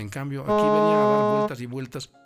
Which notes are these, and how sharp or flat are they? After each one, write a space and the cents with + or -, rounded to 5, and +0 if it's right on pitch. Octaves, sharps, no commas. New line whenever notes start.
G#3 +20